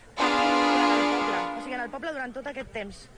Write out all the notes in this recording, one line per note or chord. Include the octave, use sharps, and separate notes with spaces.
B3 D4 F4 G#4 A#4